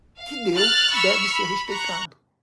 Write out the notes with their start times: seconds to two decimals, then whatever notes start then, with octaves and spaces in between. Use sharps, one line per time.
0.19 F5
0.57 F6 F#6 A6
0.93 B5 C#6 E6 F6
1.30 B5
1.67 A#5 C#6 F#6